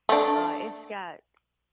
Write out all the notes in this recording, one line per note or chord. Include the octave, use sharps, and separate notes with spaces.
A3 D4